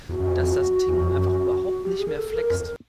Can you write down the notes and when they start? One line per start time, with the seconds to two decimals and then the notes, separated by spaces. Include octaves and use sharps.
0.09 E2 F#4
0.19 F#2
0.27 F2
0.88 E2
1.00 F2
1.12 F#2
1.82 G4
1.99 G#4
2.07 A#4
2.16 A4
2.33 A#4
2.50 F2